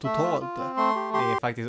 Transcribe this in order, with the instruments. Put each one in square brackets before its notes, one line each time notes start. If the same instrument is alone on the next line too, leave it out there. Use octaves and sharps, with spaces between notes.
[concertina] A3 E5
F4
F4
C4
A3 C6
G4
G4 C6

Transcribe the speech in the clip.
totalt. eh. Det är faktiskt